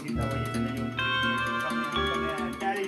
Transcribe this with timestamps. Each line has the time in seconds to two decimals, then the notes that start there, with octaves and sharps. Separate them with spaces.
0.15 D2 A#2 E5 F#5
0.99 C5 C#6 F6
1.38 D5 F6
1.96 D2 G4 C#6 G#6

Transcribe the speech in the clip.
fint det var gitt en million til flyktninghjelpen. Kom igjen, kom igjen. Daddy